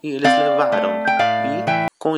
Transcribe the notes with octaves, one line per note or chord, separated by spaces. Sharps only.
C4 D5 F5
A3
G5
A2 D5 F5
E3 E5 G5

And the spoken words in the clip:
e eles levaram. E com